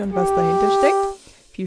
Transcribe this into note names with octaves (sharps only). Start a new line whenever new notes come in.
G4